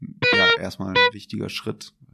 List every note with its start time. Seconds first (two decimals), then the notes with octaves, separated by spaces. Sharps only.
0.23 B4
0.33 A#4
0.96 B4